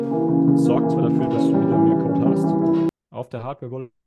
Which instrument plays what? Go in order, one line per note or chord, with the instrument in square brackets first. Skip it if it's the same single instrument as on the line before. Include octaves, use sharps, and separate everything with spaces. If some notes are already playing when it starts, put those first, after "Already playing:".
Already playing: [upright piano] C#3 A#3
E3
C#3
C#3
A#3
E3
C#3
E3
C#4
G3
E3
E3
C#4
G3
E3
E4